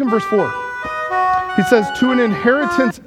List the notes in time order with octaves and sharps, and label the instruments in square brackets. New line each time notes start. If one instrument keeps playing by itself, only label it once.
[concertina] G4
B4
D#5
F#4
F#5
C#4
F#6
G4
G4
F4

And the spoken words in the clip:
in verse 4. He says, to an inheritance